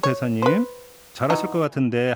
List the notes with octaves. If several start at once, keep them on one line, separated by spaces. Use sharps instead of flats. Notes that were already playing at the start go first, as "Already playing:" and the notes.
C#5
B4 C5
E3 D#4 F#4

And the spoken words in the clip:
대사님. 잘하실 것 같은데